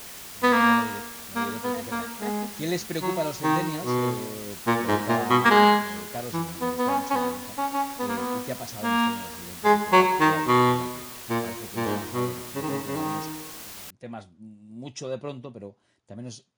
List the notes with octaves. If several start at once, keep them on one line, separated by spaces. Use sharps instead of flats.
B3
A#3
A#3
B3
A#3
G#3
F#3
D#3
B2
A#2
G#2
A#2
B2
A#3
G#3
E3
B3
B3
C#4
C#4
B3
C#4
C#4
B3
A#3
B3
A#3
G#3
F#3
D#3
B2
A#2
A#2
G#2
B2
C#3
D#3
C#3
C#3
D#3